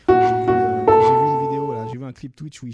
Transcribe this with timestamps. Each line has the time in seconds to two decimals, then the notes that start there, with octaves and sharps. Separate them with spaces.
0.08 F#4
0.48 F#4
0.88 A4